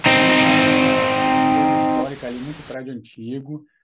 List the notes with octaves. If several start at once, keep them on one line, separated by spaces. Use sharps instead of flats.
C4 D#4